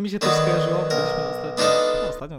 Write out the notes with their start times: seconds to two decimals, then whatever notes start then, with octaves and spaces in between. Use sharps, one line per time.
0.21 D3 D#3 F#3 B3 B4
0.90 B1 A#4
1.57 B3 D4 D#4 F4 A4